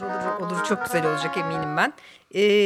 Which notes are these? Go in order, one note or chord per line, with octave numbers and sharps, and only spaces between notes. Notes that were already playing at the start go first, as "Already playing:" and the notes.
Already playing: B3
D#4
G#3
G#3
D#4 A#4
B4
B3
A#4
B3 B4
F4 C#5
C#4
C#4
F#4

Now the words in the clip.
Olur olur olur çok güzel olacak eminim ben. Ee,